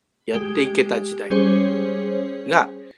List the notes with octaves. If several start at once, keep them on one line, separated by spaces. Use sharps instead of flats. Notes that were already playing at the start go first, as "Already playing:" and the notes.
G#3 G4
G3 C#4 G#4 C5 C#5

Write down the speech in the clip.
やっていけた時代が